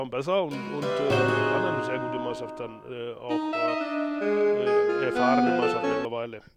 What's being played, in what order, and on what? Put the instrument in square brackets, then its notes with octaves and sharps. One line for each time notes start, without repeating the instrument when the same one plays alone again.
[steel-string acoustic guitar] G#3 F#4 A#4 [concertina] B4
[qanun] G3 [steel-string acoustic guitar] B4 E5 [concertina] C6 E6
[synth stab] A2 C#5 F#6 [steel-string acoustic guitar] C4 F4 [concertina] D#4 [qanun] F#4 C5
[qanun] G#4 [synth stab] D#6
[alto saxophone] D#4
E5
D#5
D4
G#3
G#4
F4
B3
F3
A4
C#4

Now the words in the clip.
und besser. Und, und wir hatten eine sehr gute Mannschaft dann auch äh, erfahrene Mannschaft mittlerweile.